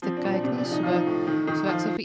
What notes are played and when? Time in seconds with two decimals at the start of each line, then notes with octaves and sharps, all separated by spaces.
0.02 F3 C4
0.17 D4
0.24 A#2
0.30 D4
0.44 C3 D4
0.58 D4
0.64 F3
0.72 D#4
0.83 F3 F4
0.93 D#4
1.07 A2
1.27 D#3
1.47 D#3
1.68 F3 F4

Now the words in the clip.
te kyk nie. So so ek sal vir